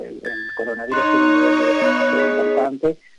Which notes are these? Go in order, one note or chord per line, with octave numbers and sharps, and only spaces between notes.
G#6 A6
D#4 C#5 C6 F#6
B3 B5 F#6
G#4 D#5 B6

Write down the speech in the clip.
el, coronavirus tiene un nivel de viralización importante,